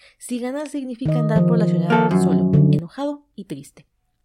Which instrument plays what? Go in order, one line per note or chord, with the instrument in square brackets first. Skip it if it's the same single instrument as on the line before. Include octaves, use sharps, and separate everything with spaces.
[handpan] D#3 D#5
F3
[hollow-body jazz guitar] A#3 A4
F#2
[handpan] D3